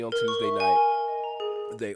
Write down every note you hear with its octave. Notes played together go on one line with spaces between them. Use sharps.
A#4
C#6
E5
G#5
A#4
A#4
D#5
A#5
G#4
G#4